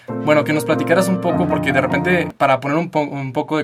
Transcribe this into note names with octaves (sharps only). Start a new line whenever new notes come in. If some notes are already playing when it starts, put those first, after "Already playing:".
A#2 A3 C4 C5
A#4
A#4
A#2 A3 C4
D5
F2 D3 F3 D#5
D#5
F5
F2 D3 F3 A#5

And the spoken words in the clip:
bueno, que nos platicaras un poco, porque de repente, para poner un, un poco de